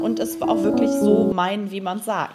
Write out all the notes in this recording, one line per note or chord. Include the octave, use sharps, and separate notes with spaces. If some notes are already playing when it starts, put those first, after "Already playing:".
Already playing: E4
E4
D4
C#4
B3
C#4
G#3
F#3